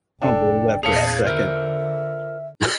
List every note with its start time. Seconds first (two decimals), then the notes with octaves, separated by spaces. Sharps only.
0.22 F1 D4 A4 G5
0.83 E2 A#2 G#4 C#5 F5 A5 C#7 F7
1.25 D3 F4 A#4 C5 E5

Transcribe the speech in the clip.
I don't believe that for a second.